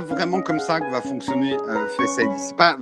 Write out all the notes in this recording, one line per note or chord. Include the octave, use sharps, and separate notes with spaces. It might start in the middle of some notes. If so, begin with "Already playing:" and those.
Already playing: B4
C#4 F5
C#4 D#5
F5
G#4 F#5
B4 G#5
C#4
C#4 A#5
G#4
B4 A#5
C#4 C#6
C#4 B5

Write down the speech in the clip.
vraiment comme ça que va fonctionner Face ID. C'est pas